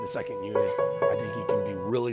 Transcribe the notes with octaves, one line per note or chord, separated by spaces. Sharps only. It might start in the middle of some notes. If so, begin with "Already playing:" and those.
Already playing: B4
B4 C#5
B4 C#5
B4 C#5
B4 C#5